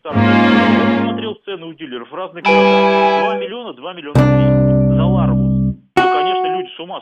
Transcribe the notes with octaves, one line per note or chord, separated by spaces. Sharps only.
G#2 A#3 C#4 F4
G3 E4 B4 G#5 D7
C2 D4
F#4